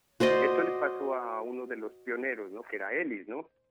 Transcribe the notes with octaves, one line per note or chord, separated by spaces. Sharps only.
F#4 C5 D5 D#5